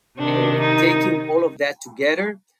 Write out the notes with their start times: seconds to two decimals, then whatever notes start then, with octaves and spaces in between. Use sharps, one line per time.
0.18 C3 D#3 D4
0.60 D#4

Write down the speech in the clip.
uh, taking all of that together,